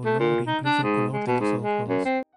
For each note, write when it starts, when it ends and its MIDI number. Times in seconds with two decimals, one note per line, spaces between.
0.05 0.16 57
0.20 0.40 46
0.47 0.58 63
0.65 0.81 62
0.83 1.06 44
1.12 1.25 56
1.27 1.40 47
1.40 1.56 44
1.62 1.83 56
1.88 2.01 42
2.05 2.19 60